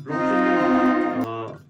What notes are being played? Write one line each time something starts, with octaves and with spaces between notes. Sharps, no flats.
C4 D#4 F4